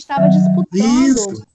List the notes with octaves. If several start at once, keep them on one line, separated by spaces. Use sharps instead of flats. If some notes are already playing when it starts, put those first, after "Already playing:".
D#3 F#3 E5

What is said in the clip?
estava disputando